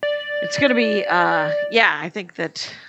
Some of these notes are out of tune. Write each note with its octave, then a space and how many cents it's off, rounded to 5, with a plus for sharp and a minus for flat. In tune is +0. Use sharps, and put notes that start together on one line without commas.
D5 +0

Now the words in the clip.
it's going to be uh yeah i think that